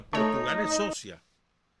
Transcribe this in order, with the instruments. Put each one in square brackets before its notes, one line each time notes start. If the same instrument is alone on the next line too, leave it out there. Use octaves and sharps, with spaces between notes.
[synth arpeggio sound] A3 C#5 [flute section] D#4 D#5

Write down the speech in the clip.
Portugal es socia.